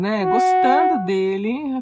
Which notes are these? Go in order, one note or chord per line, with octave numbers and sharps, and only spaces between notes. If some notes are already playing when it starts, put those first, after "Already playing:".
F#4